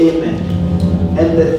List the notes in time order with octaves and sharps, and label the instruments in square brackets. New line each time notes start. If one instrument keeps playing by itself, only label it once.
[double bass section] F#1 E2 G2 F3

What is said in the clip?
Amen. And the